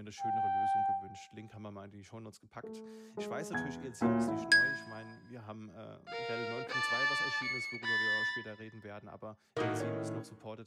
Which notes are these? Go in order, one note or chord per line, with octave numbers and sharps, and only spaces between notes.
G5
A3
G#3
E2 G#6
D2 A#2 C#5
A1 E4
G#6
A#4 F5
D5 A5
C#7
B5 A6
A2 D#3 A#3 D#4 F#4
C#4